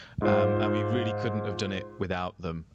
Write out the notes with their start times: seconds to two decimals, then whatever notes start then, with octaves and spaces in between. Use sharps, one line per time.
0.22 G#2 F4 C5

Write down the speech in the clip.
um, and we really couldn't have done it without them.